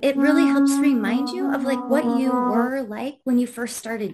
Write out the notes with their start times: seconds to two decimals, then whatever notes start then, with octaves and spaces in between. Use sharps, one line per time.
0.14 C#4
1.03 A#3
1.13 B3
1.38 C#4
1.62 B3
1.87 A#3
1.95 B3
2.03 A#3
2.24 B3
2.53 A#3